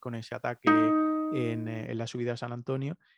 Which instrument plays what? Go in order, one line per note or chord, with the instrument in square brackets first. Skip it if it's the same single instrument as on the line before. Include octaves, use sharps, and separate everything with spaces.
[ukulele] D#4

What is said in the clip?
con ese ataque en, en, la subida a San Antonio.